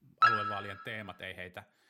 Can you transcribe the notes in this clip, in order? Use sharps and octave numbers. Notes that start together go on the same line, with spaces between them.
E6 F6 G#6